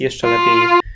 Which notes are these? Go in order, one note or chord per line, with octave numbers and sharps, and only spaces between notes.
F4